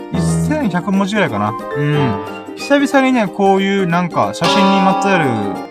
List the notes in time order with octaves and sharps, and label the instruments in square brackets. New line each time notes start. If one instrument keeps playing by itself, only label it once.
[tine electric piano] E2
[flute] C6
[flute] A4 [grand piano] A6
[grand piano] G2 A5
[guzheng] G3 C#4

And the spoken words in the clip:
1100文字ぐらいかな。うん。久々にね、こういうなんか写真にまつわる